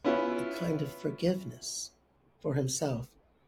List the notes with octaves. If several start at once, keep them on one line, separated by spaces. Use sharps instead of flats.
B3 C#4 E4 F4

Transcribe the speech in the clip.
a kind of forgiveness for himself